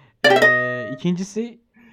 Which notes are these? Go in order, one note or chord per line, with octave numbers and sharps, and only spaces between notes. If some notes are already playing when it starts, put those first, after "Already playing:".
D5
G4
E5
D#5